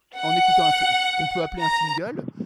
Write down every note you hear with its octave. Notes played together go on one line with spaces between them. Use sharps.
F#5
A#5